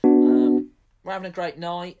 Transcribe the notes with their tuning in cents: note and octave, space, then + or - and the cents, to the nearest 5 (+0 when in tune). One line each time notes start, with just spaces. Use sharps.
B3 +0 D4 +0 F#4 +0